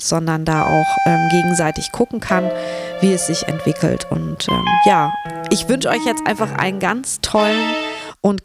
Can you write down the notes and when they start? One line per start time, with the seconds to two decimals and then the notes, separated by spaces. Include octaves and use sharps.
0.55 G5
2.30 F3 D#4 A4 D5 E5 F5
3.36 C#5
4.49 C6
4.67 G#5
5.25 E3
5.90 D#4
6.38 C#2
7.35 D#4 A4 E5 A5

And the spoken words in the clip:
sondern da auch ähm, gegenseitig gucken kann, wie es sich entwickelt. Und ähm, ja, ich wünsche euch jetzt einfach einen ganz tollen und